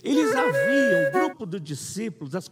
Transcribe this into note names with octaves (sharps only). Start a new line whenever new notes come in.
B4
A4
C#5
B4
C#5
F#4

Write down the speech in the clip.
Eles haviam, o grupo dos discípulos,